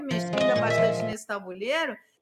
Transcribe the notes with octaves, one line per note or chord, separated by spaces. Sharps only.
F3
G#3
D#5
A#2
E5
F3